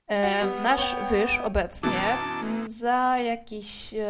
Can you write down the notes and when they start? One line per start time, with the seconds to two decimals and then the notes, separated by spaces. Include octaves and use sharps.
0.23 F#4
0.41 G3 B3
0.78 C#5 G5
1.83 F#2 B2 E3 A5 D6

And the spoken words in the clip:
Nasz wyż obecnie za jakiś